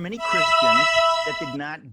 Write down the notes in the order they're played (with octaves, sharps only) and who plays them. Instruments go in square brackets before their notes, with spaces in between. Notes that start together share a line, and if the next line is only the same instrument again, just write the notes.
[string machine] E5 B5 E6